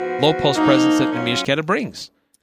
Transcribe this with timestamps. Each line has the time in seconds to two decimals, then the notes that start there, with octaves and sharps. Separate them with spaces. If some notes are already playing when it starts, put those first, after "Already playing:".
Already playing: G#2 F3 B3 F#4
0.52 F3 A#3 D#4
1.12 F#3 C#4 F4